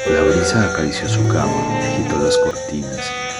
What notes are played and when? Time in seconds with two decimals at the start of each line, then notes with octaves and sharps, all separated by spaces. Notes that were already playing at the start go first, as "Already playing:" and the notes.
0.05 D#2 G4 A#4 B4
0.26 F#3 B4 C#5 F6
1.05 A2
1.24 F#4
1.39 A#2 D3 G#3 A5
2.20 B4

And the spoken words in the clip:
la brisa acarició su cama, agitó las cortinas.